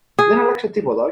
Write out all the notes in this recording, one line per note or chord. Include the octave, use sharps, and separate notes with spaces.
G#4